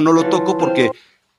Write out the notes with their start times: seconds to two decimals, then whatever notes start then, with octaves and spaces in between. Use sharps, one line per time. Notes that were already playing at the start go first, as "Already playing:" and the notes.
0.16 E3 F#3 F4 A4
0.59 C4 C5 F5 C6